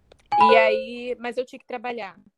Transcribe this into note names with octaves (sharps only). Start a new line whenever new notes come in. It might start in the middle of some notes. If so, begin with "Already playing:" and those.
G#5
B5
C5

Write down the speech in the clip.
E aí, mas eu tinha que trabalhar.